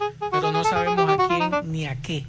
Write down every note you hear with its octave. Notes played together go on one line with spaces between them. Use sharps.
G#4
G#4
F#4
G#4
G#4
A4
G#4
G#4
G4
G4
F#4
F4
D#4
D4